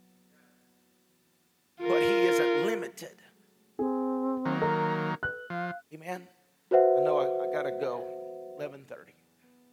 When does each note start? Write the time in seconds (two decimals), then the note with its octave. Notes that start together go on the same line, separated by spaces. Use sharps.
1.81 F4 A#4
3.79 C4 G#4
4.45 D#3 F#3 A#3
4.62 A#4 A#5
5.23 B4 F#6
5.50 F3 F5
6.71 F#4 B4 C5 E5 F#5